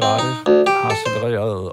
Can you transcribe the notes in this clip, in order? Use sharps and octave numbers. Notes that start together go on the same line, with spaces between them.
C4
D#4
D2
G4
A4
C5